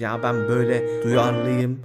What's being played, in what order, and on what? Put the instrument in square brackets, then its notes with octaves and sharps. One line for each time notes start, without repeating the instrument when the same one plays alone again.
[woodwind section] A#2 D#4 A#4
[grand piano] C4 D4 F#7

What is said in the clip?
Ya ben böyle duyarlıyım.